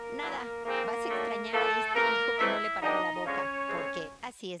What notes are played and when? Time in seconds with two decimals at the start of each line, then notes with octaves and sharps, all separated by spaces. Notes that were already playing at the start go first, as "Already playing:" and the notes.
Already playing: A#3 A#4
0.23 A2 F#3 B3 E4
0.66 G#2 F3 G#3 A#3 C4 D#4 A#4
1.09 D#3 F#3 A3 D4
1.52 A2 F3 A3 A#3 A4
1.95 C#3 E3 A3 A#3 A#4
2.38 G2 E3 A3 C4 D#4 E4 E5
2.82 D3 G3 B3 D4 D#4 D#5
3.25 D3 F3 G#3 C#4 C#5
3.69 A2 E3 G#3 C4